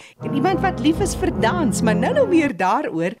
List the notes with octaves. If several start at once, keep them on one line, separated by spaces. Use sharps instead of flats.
B2 D#3 F#3 A3
C2 F3 G#3 C4
A1 D#2
D2 C3 F#3 G#3
F2 F3
G2 C3 C#4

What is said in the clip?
en iemand wat lief is vir dans, maar nou nou meer daaroor.